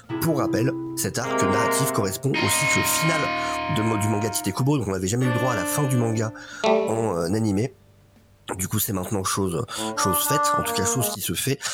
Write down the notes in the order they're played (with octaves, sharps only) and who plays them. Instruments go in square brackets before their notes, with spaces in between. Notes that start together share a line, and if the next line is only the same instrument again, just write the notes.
[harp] C3 E4 G#4
[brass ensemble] C3 [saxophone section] G#3 A#3
[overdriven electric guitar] D#4 F4
[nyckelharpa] D4 C5
[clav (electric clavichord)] G3 A3
[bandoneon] A2
D4
D4
A#3
G#3